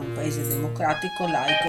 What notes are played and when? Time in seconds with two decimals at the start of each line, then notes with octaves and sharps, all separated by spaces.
0.01 A#2
0.90 G#5
1.48 D#5 G5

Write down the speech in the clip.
un paese democratico, laico